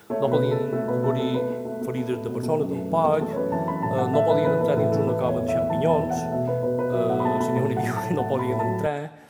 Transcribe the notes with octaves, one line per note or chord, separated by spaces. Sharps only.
A3 C#5
B2
B4
B2
A4
B2
A3 A4
B2 B4
A3 A4
B2 A4
A3 B4
A3
A3
A3
A3
A3
B2
A3
F#2
A3
E3
A3
A3 A4
C#5
F#2 B4
E3 A5
F#2 B5
A2 A5
A3 F#5
A3 E5
E3 B4
E3 B4
A3 B4
A2 B4
E3 A4
A3 B4
E2
C#5
E2
E5
E2
E3 A5
E2 A5
E2
F#5
A3
B2 E5
B2 B4
B2 B4
B2 B4
F#3 E5
B2 F#5
B5
A3 A5
A3 B5
A2 A5
F#3
F#5
A3
A5
A2
A3 F#5
A3
B5
A2
A5
F#3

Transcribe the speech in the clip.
no podien guarir ferides de persona tampoc, eh, no podien entrar dins una cova de xampinyons, eh, si n'hi havia no podien entrar,